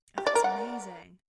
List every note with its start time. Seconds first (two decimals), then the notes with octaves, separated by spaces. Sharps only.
0.18 G4
0.27 D5
0.35 A#4
0.44 F#5